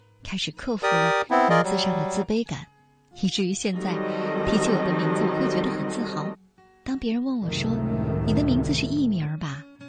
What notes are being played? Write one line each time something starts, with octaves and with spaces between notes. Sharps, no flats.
G4 A#4 D5 D#6
B3 C4 E4
F4 G#4 A#4 D5 D#5
F#3 G3
D#3 F#3 G3 C4 A4 D#5
C#2 F#2 A2 C3 D#3 A3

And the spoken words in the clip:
开始克服了名字上的自卑感，以至于现在提起我的名字，我会觉得很自豪。当别人问我说：“你的名字是艺名吧？”